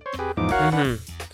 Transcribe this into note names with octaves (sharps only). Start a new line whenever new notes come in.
C5 C#5
G4 G#4 B4
E2 G#2 F3 D#4 D6
F#4 A#4 C#5 F5 F#5
D4 B4 F#5